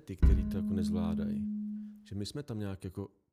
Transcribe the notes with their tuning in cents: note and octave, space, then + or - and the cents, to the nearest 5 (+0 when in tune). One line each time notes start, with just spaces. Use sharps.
G#3 +20